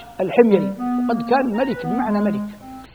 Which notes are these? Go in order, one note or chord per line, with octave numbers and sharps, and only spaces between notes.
G3
B3
A#3
A#5
B4
B3
G#3
C4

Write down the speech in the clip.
الحميري. وقد كان ملك بمعنى ملك.